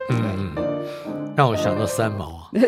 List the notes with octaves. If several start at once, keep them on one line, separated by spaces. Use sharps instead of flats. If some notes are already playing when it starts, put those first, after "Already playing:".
Already playing: C5
F2 D#3 G3 D4
D3 F3 A#3 D#4 D5
D3 G#3 C4 D#4
G2 D3 F3 D#5
C5
D5
C5
C3 D#3